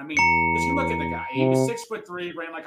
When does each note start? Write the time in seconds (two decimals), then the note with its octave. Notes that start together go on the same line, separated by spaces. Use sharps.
0.17 E2 A#5 C#7
1.37 C3